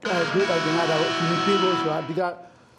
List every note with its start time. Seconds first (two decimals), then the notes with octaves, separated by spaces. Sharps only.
0.06 G#3 A#3
0.41 E4 F#4